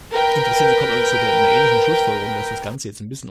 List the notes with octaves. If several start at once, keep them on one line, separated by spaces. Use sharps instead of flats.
A#4 B4 G5